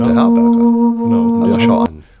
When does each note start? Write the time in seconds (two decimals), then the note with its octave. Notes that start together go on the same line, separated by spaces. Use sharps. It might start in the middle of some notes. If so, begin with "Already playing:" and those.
Already playing: A#3
0.94 A#3